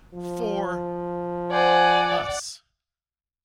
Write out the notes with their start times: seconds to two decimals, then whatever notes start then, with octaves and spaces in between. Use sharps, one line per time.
0.14 F3
1.52 C5 D5 F#5 G#5